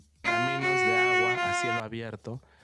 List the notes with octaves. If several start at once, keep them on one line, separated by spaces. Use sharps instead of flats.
F4
F#4
F4